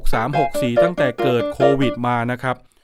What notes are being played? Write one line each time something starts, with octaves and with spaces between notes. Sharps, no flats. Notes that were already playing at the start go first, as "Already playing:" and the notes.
A4
C5 F5 G#5
D4
F4 A#4 D5
D4
F4 A#4 D5
D4
F4 A#4 D5
D4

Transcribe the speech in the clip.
63-64 ตั้งแต่เกิดโควิดมานะครับ